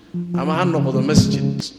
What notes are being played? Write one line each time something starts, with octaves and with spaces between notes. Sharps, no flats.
F3
F3
C#3
C#3
G#3
G#3
C#3